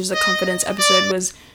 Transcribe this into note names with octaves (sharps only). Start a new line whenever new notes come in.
D#5
D5